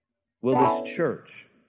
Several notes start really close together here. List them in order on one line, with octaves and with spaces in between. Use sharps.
D4 B3 A4 C#4 E4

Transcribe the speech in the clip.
Will this church